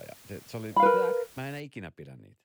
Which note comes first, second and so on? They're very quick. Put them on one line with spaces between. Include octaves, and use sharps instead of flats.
B5 F5 B4 A#4